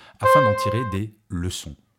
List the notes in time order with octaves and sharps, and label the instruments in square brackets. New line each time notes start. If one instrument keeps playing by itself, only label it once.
[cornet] C5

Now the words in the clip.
afin d'en tirer des leçons.